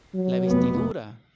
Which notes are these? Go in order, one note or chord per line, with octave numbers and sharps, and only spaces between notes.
F#3
F1 B3